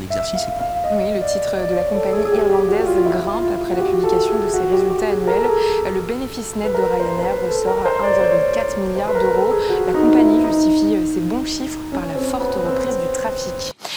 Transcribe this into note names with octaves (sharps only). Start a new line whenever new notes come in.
E5
F5
F5
D#5
D5
D5
C#5
A4
G#4
G#4
G4
G4
F#4
F4
E4
F4
F4
F#4
G4
A4
G#4
F#4
G4
G4
G#4
A#4
A4
G#4
A4
B4
A#4
C5
C5
B4
A4
A#4
C5
D5
C#5
C5
C#5
C5
B4
A#4
A4
G#4
F#4
D#4
E4
D#4
C#4
C4
B3
C4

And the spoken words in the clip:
exercice écoulé. Oui, le titre de la compagnie irlandaise grimpe après la publication de ses résultats annuels. Le bénéfice net de Ryanair ressort à 1,4 milliard d'euros. La compagnie justifie ses bons chiffres par la forte reprise du trafic.